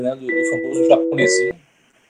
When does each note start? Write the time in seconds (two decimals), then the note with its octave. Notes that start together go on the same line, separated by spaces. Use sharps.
0.29 E4 B4 B6
0.74 E4 B4
1.18 F#4 A#4 C#5 B6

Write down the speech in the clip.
né, do, do, famoso japonesinho